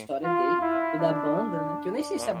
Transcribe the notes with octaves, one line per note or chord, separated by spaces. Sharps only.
F4
E4
D4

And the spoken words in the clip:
história dele e tal. E da banda, né? Que eu nem sei se a Aham.